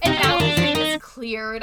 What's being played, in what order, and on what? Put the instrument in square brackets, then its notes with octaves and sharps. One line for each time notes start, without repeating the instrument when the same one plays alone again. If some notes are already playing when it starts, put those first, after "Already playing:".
[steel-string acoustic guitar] C3 [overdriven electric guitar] D#4
[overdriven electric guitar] G4
[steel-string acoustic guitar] D3
[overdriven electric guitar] F4
[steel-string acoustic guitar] D#3 [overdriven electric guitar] D4
[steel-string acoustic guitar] F3
[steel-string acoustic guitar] D#3 [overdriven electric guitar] D#4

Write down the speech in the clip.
And now his name is cleared.